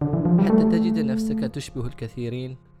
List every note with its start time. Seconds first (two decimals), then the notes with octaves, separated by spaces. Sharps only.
0.01 D3
0.13 E3
0.25 F3
0.39 G3
0.50 A3